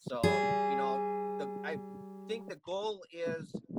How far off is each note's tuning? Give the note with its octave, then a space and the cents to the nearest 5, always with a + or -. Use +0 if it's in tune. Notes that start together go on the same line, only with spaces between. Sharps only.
G3 -25 G#4 -15